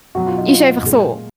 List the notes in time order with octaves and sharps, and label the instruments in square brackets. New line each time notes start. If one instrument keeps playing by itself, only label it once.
[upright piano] B2 F#3 F#4
F4
D#4
F4
A#2 G#3